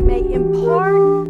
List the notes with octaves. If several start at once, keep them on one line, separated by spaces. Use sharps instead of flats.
A#4
G4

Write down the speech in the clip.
may impart